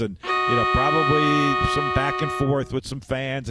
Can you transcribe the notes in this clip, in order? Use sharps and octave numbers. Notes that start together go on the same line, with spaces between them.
F#4 D#5